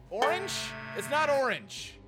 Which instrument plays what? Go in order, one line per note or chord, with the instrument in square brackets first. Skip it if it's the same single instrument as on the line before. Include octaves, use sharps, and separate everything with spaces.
[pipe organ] C3 A3 G#6 [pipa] A4 F#5 G5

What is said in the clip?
Orange? It's not orange.